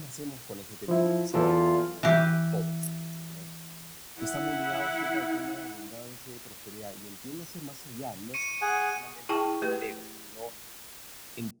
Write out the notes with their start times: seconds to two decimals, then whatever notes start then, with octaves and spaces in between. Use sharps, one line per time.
0.88 F3 E4
1.34 E2 E3 F#3 F4 A4
2.03 E3 G4
4.19 E4 F#5
8.34 C#6 C#7 D#7
8.61 G#4 F#5 G#5
9.29 E4 G#4 G5 A5 C#6
9.62 A3 G4 B4